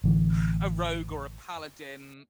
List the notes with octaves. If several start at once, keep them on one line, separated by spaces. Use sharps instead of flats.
A1 D3 E3